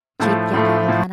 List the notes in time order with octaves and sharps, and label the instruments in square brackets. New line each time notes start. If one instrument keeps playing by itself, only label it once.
[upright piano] A2 F3 A3
A2 F3 A3
A2 F3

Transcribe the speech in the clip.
четке кагылган